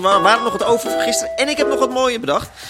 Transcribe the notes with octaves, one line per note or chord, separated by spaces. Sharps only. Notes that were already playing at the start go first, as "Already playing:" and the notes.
E4 G4 B4 C#5
C#5
E5
E4 G4 B4 E5
F4 G#4 B4 D#5